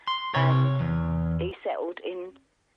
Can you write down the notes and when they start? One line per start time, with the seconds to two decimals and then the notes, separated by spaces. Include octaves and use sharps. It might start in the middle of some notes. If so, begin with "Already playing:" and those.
0.07 C6
0.35 C3 C#5
0.80 E2